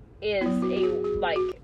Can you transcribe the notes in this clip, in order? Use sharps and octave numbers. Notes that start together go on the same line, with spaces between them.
F#3 B3 E4
F#4
F#4
G#4
G#4
F#4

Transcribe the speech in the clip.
is a like